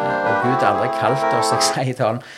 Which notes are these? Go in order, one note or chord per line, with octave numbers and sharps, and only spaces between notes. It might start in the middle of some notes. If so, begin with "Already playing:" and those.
Already playing: G3 A#3 D4
C5
B4
G4
A3 C4 E4 F#4
G4
G#4
A#4
A#4
A4
G4
G#4